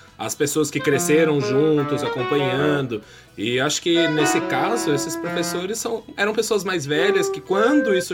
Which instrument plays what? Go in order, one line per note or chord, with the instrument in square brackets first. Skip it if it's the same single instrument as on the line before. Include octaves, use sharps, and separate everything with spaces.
[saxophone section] C5
F3
G#3
D3
A#4
F#4
F#3
F#2
[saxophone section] B4 [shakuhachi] E5
[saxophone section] D#3 D#4 F#4 [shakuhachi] E4
[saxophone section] F#3
F3
[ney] G4
C5